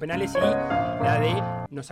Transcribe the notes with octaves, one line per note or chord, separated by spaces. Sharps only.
C#2
C#5
C#3 G#3 B3 D#5
A#1 F5
A#2 F3 A#3
F2